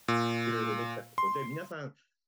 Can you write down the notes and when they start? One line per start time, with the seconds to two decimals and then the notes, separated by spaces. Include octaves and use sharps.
0.08 A#2
1.18 C6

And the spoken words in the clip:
いろいろできたことで、皆さん